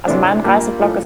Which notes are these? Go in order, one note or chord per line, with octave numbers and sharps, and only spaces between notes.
C3 E3 A3 D4
A#2 G3 A#3
A2 F3 A3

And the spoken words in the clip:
also mein Reiseblock ist